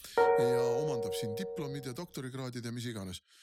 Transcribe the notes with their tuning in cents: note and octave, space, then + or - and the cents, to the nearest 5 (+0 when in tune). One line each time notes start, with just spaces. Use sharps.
A#4 +0 C#5 +0 F#5 +15